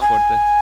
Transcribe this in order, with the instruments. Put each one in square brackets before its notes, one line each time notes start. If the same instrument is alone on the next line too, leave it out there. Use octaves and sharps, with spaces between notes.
[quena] G#5